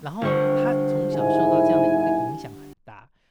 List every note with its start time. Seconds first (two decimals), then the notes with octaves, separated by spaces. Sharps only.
0.22 G1 F4 G4 C5 C#6
1.13 F#1 G#2 E4 G#5